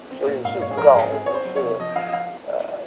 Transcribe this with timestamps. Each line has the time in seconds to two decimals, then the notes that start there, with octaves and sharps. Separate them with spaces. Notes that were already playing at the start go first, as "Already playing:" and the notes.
0.11 C4
0.27 A#2
0.45 G#2 F5
0.61 G#2 C#5
0.71 G#4
0.77 F3 A#4
0.95 G#2 G#4
1.11 C4 G#4
1.26 C4 C#5
1.34 C5
1.45 F#3
1.56 C#5
1.62 C3
1.80 F3 D#5
1.96 F3 F5
2.07 D#5
2.13 F3 F5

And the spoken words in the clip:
所以事实上我们是呃